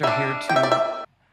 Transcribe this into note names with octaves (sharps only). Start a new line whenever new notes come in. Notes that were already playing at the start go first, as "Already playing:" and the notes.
G3 D4 E5
G5
E5
D5
E5